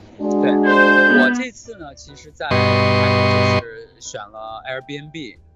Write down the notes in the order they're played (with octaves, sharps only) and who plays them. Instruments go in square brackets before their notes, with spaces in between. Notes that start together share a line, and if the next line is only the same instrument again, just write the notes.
[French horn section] G#3 D4 F#4
[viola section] C5 [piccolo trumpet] G6
[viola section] B3
[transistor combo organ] G2 B2 D#5 C6 C#6